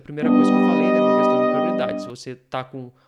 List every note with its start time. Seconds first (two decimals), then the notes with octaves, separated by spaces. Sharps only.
0.23 G3 B3 D4 D#5